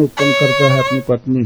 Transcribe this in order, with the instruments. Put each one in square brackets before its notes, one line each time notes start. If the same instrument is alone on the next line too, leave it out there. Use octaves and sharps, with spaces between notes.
[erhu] C#5